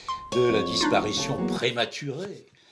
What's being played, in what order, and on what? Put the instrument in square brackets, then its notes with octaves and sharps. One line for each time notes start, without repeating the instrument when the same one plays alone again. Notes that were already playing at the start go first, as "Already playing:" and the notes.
[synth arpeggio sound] C6
[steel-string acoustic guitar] C#5
[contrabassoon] F2
[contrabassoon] D1 [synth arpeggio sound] D4 D#4 F4
[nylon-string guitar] C#3 A4
[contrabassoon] E2 [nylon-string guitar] F#3 A#3 F#4